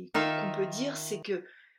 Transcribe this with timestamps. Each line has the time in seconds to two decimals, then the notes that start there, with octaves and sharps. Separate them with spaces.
0.14 D#3 D#4 F4 E5 F5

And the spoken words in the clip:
qu'on peut dire, c'est que